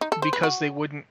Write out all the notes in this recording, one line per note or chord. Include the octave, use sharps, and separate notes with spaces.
D#4
A4
C5
B4
F#4